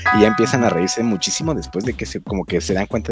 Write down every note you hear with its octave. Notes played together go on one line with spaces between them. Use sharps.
F#5 B5 D#6 G#6 B6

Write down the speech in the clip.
Y ya empiezan a reírse muchísimo después de que se, como que se dan cuenta